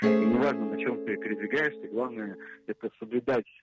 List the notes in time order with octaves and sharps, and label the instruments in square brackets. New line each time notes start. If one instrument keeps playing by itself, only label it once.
[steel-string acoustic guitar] A3 C#4 G#4 A4 C5 E5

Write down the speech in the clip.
И неважно, на чем ты передвигаешься, главное это соблюдать